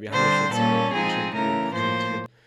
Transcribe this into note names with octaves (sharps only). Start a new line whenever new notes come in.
D3 G3 C4 C5
A#2 G3 A#3 C#4 A4
F3 G#3 C4 D#4 G#4
C#3 E3 A3 A#4
A2 F3 A#3 C5